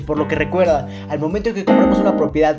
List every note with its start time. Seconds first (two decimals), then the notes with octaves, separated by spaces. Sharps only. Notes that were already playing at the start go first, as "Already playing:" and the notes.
0.16 G2
1.67 G3 G#3 A#3 C4 D4 D#4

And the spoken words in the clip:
Por lo que recuerda, al momento en que compramos una propiedad